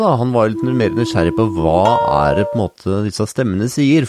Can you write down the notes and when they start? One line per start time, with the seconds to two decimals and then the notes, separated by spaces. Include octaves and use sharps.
0.53 E4
1.85 A#4 D5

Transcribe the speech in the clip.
da. Han var litt mer nysgjerrig på hva er det på en måte disse stemmene sier.